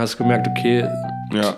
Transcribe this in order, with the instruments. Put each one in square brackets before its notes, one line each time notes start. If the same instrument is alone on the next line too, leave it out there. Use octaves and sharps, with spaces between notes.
[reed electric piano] B2 F#3 B3 F#5
E5
G5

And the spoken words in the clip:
hast gemerkt, okay, ja.